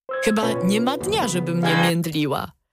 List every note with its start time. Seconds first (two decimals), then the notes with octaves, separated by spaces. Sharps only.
0.09 C5 E6 G#6
0.43 B2 C#4 F4 B4 C#5
1.01 F#1 D#2 F#4
1.22 C#3 B3
1.63 G2 G3 G#3 F5 G#5 G#6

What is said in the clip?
Chyba nie ma dnia, żeby mnie międliła.